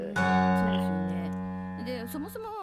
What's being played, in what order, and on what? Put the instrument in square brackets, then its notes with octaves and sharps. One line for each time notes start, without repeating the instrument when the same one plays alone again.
[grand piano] F#2 [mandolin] C#5 F#5